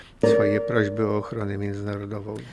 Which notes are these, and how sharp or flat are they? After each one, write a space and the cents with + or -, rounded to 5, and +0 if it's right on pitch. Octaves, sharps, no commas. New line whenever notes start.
A#4 +0 D5 -30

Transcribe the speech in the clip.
swoje prośby o ochronę międzynarodową?